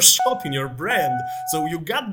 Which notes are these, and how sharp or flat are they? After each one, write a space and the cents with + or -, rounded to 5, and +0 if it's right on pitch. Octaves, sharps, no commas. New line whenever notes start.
F#5 +0
F#5 +10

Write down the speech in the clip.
shop in your brand. So you got